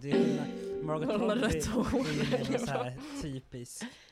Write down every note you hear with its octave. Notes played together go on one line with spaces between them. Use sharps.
F#3 A#3 B3 C#4 G4